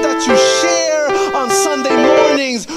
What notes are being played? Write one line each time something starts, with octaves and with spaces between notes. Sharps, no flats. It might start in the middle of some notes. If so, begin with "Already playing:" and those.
Already playing: E4 A4
G4 C5
G4
G4
E4 A4
D5
G4 C5
A4 D5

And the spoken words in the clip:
that you share on Sunday mornings